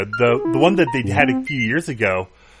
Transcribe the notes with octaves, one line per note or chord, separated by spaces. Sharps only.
F6
G#4
E4
E4
A#5
G2
C4
C7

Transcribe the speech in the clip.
know the the one that they had a few years ago,